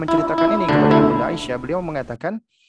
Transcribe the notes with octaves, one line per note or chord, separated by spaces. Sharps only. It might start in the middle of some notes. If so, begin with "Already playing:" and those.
E4
E4
D2 D3 D4
E4